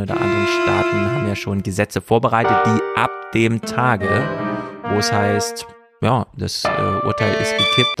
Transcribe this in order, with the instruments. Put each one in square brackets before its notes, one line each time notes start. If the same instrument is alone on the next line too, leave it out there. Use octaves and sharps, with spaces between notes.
[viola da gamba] E4 F4
[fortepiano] G4 A#4 D5 F#5
[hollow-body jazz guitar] A3
[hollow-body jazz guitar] G#2 [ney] G4 [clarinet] D#5
[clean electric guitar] C#2 [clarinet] E3 [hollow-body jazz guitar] D4 E4 [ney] C5
[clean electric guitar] B1 G3 G#3 [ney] D#4 [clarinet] G4
[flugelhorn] A#3
[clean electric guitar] D5
[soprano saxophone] A3
D6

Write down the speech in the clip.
oder anderen Staaten haben ja schon Gesetze vorbereitet, die ab dem Tage, wo es heißt, ja, das äh, Urteil ist gekippt,